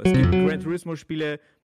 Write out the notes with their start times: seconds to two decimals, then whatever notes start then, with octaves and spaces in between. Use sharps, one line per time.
0.05 F#3
0.14 C3
0.23 F2
0.32 F#3